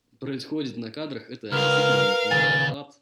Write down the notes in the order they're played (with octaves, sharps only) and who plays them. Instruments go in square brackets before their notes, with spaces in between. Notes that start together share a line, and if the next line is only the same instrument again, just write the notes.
[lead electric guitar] C#2 [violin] A#4 F5 [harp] B4 [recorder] F6
[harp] D#1 [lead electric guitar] C#3 G#5 [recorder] A6